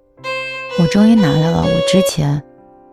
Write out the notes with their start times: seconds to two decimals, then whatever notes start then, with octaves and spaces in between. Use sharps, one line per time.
0.24 C5
0.70 B4
1.16 B4
1.63 C#5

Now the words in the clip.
我终于拿到了我之前